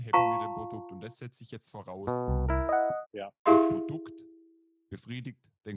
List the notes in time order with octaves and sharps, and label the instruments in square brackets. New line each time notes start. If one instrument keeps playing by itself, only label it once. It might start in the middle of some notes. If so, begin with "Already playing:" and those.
[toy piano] F4 F5 A5 A#5 C#6
[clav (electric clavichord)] B2
[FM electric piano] C2
[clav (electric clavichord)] E4 A#4
[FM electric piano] D#5 F#5
[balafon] E4 G4 G#4 E5 F5 C6